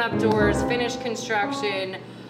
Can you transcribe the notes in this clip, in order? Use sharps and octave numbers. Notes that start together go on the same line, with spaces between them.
A2 C#3 G#3
C#2 D#4 E4 B4 D5 A#5
C4 B4
C#4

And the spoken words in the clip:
up doors, finish construction,